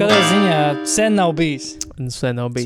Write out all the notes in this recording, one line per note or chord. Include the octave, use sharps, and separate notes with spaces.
D#4 E4 G4 D5 F5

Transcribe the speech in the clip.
katrā ziņā sen nav bijis. Nu, sen nav bijis.